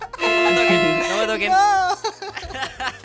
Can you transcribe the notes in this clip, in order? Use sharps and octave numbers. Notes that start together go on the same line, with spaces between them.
F4 E5